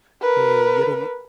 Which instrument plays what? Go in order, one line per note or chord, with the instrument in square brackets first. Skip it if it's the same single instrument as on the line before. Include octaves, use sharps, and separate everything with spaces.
[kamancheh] A#4 B4